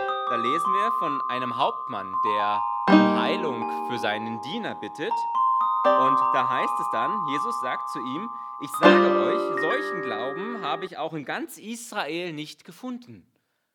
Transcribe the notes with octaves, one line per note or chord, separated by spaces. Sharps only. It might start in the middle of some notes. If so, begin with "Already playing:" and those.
Already playing: G4 C5
D#6
D6
D6
C6
C6
A#5
G#5
A#5
G3 A#3 D#4
G#5
A#5
C6
D#6
C4 G4 D5 D6
C6
D6
A#5
G#5
C6
D6
D#6
G3 D4 F4 C5 D6
A#6
G#6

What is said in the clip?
da lesen wir von einem Hauptmann, der um Heilung für seinen Diener bittet. Und da heißt es dann, Jesus sagt zu ihm, ich sage euch, solchen Glauben habe ich auch in ganz Israel nicht gefunden.